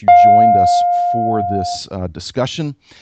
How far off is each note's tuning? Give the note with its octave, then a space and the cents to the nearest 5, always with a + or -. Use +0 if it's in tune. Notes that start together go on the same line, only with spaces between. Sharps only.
F5 +15